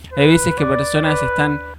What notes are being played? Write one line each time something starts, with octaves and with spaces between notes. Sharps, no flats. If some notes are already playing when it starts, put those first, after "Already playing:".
B4
D5
B4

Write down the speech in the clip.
hay veces que personas están